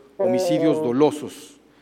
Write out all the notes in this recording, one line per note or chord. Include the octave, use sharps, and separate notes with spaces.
G3
F#3
F3
E3
D#3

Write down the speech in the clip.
homicidios dolosos